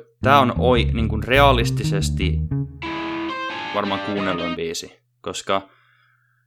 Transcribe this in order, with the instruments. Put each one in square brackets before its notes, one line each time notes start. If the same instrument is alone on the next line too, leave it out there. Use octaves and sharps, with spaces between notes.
[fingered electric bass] A2
E2
C#2
D1
A#1
C3
D#3
D2
D#2
C#3
[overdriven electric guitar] G#3 E4
C5 C6
D4 G#5
G3 D4
D#3 D#5
D#4